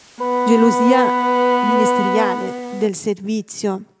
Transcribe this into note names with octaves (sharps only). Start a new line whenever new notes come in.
B3 B4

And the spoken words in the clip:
gelosia ministeriale del servizio.